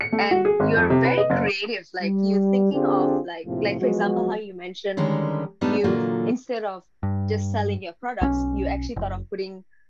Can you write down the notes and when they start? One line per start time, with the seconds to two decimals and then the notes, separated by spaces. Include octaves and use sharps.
0.01 C#7
0.12 A3
0.31 F#4
0.45 G#4
0.60 G#1
0.77 F2
0.90 C3
1.05 B4
1.17 D#5
1.30 F#1
2.02 G3
2.73 D3 C4 D4 F4 G4 G#4
3.46 A#1 F2 A2 C3 F3
3.80 F3 F#3 G#3 B3 F#4
4.97 D3 D#3 G3 G#3 C#4 A#4
5.61 A2 G3 B3 D4 D#4 A5
5.84 A#2 D3 E3 F#3 A#3 F4
7.03 G2
8.21 B1 C4 C#4
8.96 F#1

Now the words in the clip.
and you're very creative like you're thinking of like like for example how you mentioned you instead of just selling your products you actually thought of putting